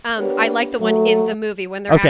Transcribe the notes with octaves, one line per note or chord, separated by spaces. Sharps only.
B3 D4 G4 A#4 B4 C#5
F#3 A3